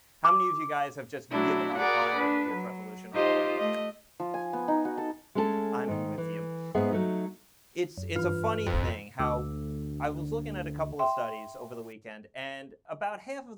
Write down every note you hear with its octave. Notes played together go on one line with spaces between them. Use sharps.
D6
F#3 A3 D4 E4
F#4 G#4 A#4 D5 F#5 B5
D4 B4
F#3
D#4 F4 G4 C5 D#5
A3 D#5
F3
G#5
B3
D#4
F#4
A4
G#3 A3 C#4 F#4 A4
G#2 D#3
E3
G#2 B3 G#4 E5 F#5
F#3 A3 D#4
F#2
G2 E3 F4 B4 F6
F2
D2 D6 E6
E5 G5 C6